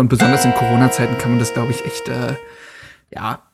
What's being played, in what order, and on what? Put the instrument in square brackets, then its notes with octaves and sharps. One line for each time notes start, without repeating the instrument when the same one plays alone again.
[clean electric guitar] E4 C5 F5 [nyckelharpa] A#4 [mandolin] F#5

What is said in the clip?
und besonders in Corona-Zeiten kann man das, glaube ich, echt, äh, ja,